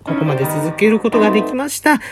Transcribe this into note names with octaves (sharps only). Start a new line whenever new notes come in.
B3 C#4 D#4 E4
G4 C5 D5
D#3 G3 B3 D#4
G2
G#2
F#3 A3 C4 D4 D#4 B4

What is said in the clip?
ここまで続けることができました。